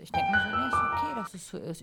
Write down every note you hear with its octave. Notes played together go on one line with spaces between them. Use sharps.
G5
F#6
E6
D6
A#5